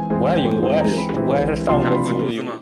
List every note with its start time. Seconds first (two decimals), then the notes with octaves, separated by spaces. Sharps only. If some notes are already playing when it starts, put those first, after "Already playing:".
Already playing: E3 G#3 C4 G#5
0.10 E3 G#3 C4 G#5
0.37 G5
0.63 E3 G#3 C4
0.81 A#5
0.98 B5
1.17 E3 G#3 C4
1.69 C3 F3 A#3 D4 F4 C6
1.95 B5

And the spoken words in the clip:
我也有，我也是，我也是上过组的吗？